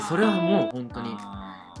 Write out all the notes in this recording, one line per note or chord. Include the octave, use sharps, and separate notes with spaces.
E4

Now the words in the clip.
それはもう本当にあー。